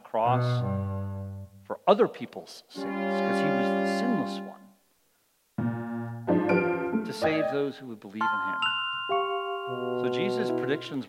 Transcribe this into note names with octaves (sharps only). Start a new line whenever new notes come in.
B2
G2
G3 C#4 F4
A#2
G#2 F3 D4
F#2 E3 F3 G4 F6 D7
A3
D5 D#5 G5 G#6
A5 C6 F6
E6 F#6 F7
G4 F5 C#6
B2
E4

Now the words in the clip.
cross for other people's sins because he was the sinless one to save those who would believe in him. So Jesus' predictions